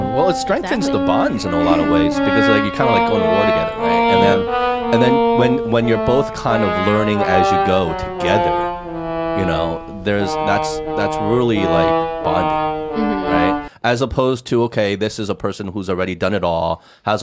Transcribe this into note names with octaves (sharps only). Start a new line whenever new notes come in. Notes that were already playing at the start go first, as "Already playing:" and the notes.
Already playing: C4
C#4
D4
D4
C#4
A#3
A3
A#3
B3
A#3
A3
G#3
G3
F#3
F3
E3
D#3
D#3
E3
D#3
D3
D3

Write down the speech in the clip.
Mm-hmm. Well, it strengthens Exactly. the bonds in a lot of ways because like you kind of like going to war together, right? And then and then when when you're both kind of learning as you go together, you know, there's that's that's really like bonding. Mm-hmm. Right, as opposed to okay, this is a person who's already done it all, has